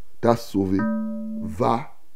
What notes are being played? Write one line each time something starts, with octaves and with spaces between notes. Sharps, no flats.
A3